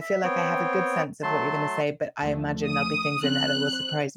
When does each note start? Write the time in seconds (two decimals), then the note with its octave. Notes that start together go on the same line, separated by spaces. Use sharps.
0.01 E5
0.24 B3 C4 C#5 G5
1.23 F#3 A3 A5 C6
2.22 D#2 F3 A3
2.64 D#6
3.23 F3 C4 F#6
3.73 C5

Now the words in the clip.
feel like I have a good sense of what you're going to say, but I imagine there'll be things in there that will surprise